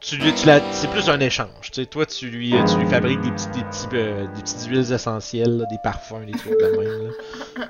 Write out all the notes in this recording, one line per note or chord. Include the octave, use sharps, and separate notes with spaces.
G2 G3 B3 C4 E4 A#4
G2 D#3 F3 G#3 B3 D#4
F5
A4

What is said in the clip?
tu, tu la, c'est plus un échange. Tu sais, toi, tu lui, tu lui fabriques des petits, des petits, euh, des petites huiles essentielles, là, des parfums, des trucs de même. Là.